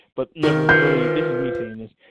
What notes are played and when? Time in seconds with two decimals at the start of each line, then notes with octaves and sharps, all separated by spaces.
0.43 C#2 D#3 A#4
0.69 F4 B4 C5 G6